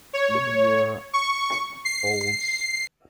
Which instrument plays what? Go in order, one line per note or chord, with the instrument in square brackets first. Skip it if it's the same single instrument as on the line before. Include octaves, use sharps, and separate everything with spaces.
[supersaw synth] C#5
C#6
C7